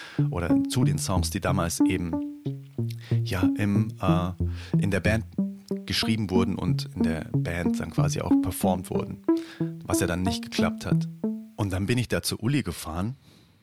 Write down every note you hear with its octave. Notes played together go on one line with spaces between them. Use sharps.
D3
C#4
D3
E2
C#3
D4
D4
C#3
A#2
A#2
C#4
A#2
E3
F2
E3
F2
G3
G3
A#3
A#3
C#3
A#3
C#3
A#3
D3
C#4
G3
G3
E4
E3
E4
A#3
A3
E3
A3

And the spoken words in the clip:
oder zu den Songs, die damals eben ja im äh, in der Band geschrieben wurden und in der Band dann quasi auch performt wurden, was ja dann nicht geklappt hat. Und dann bin ich da zu Uli gefahren